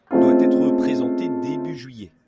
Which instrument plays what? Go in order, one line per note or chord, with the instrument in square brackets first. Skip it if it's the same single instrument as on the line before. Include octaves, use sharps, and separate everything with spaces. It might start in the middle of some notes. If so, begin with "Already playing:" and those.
[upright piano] G#3 A3 C4 C#4 F4